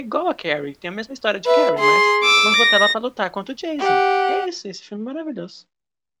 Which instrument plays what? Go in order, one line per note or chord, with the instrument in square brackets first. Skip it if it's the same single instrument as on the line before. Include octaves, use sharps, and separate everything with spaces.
[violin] B4 E5
G#4 C6
D6 E6
A#6
[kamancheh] G4 F#5